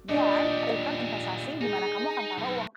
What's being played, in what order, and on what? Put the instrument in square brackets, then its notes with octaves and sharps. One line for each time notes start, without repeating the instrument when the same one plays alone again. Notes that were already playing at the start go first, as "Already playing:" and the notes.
[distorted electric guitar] A#2 G4 [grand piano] D4 D#5
[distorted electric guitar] D#4 [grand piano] G#4
[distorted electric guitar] B1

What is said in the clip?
dan return investasi di mana kamu akan taruh uang